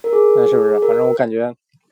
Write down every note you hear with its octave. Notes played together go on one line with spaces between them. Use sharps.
A#4
G#4
A#4